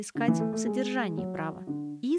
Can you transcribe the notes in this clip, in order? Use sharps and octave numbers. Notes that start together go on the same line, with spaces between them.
D3
E3
A3
A3
G#3
F#3
D3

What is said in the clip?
искать в содержании права и